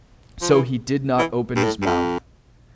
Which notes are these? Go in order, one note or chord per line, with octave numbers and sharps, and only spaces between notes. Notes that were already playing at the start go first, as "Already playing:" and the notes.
F3
E3
E3
G2
A2
G2
F2